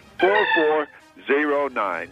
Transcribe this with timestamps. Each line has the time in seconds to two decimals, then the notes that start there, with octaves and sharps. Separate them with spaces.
0.20 G5
0.27 B4
0.35 A#5
0.43 A5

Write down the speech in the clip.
4409.